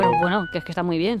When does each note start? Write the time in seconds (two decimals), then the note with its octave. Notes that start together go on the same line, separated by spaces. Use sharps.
0.03 A#5
0.13 G#5
0.23 F#6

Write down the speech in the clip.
Pero bueno, que es que está muy bien.